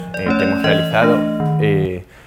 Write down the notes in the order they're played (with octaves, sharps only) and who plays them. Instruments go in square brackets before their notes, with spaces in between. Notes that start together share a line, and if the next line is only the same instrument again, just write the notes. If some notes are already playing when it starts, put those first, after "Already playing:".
Already playing: [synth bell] F3
D5
A3 C#4 C#5
D5
E3 D#5
A3 D4
D#3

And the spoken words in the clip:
eh, que hemos realizado eh,